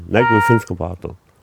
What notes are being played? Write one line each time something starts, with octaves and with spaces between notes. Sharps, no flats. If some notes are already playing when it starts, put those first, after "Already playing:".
A#4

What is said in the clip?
nek vi finsk om.